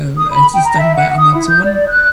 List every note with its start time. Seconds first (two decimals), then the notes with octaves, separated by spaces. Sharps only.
0.17 D#6
0.31 B5
0.54 G5
0.65 A#5
0.79 E5
0.95 F#5
1.18 D#6
1.33 E4
1.48 G6
1.64 D5
1.88 F#6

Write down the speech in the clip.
als es dann bei Amazon